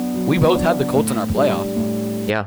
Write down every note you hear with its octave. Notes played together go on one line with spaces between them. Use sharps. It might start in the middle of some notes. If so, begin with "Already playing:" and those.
Already playing: F#3 B3 D4
F#3
B3 D4
A2
G3 D4
A2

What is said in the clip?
We both had the Colts in our playoffs. Yeah.